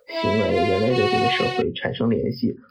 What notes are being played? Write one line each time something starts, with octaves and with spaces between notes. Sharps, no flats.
E4
F4
F#4